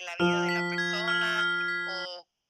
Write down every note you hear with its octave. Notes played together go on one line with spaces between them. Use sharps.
F3 F6
B6
G#6
F6
F6
B6